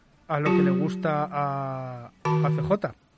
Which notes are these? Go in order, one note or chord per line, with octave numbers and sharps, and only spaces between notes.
F#3 F4 G4 A5
D#3 F#4 A5